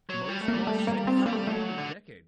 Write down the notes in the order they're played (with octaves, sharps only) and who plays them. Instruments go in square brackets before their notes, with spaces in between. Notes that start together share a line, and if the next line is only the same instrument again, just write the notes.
[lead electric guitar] F#3
G3
A3
[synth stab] A#3
[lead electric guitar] G3
[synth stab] A3
A#3
C4
[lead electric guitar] G3 [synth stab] A#3
[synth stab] A3
[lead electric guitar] F#3 [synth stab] A3
[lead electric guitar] D3